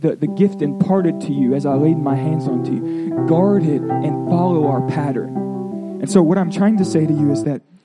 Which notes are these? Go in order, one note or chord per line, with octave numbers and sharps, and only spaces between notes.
G3
G3
G3 E4
G3
C3 E4
C3
E3 F#4
E3
E4
C3 F#4
E3
A4
C3 G4
G4
C3 E4
G4
F#4
C3 G4
C3
G3 G4
F#4
G3 E4
E4
F#4
G3
G3
G4
A2 F#4
E4
A2
E4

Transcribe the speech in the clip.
the, the gift imparted to you as I laid my hands on to you. Guard it and follow our pattern. And so what I'm trying to say to you is that